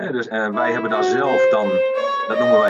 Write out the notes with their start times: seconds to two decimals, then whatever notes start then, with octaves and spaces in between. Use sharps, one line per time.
0.54 E4
0.89 F#4
1.26 C5
1.61 C5
1.96 C#5
2.32 D#5